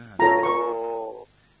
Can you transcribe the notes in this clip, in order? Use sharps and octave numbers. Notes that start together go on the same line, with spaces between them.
F4 A4 C#5 A#5
C#6